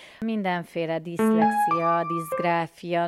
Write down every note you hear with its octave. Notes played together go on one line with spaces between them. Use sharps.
A3
G#5
D6
C5